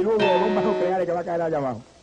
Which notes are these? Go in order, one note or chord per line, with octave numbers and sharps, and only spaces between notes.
F#3 D#4 A5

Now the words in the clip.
diluvio de bombas nucleares que va a caer allá abajo.